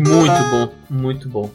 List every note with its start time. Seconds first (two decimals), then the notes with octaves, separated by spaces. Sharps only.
0.05 G4
0.13 A4
0.20 C4
0.27 F3
0.35 G#4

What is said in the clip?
Muito bom, muito bom.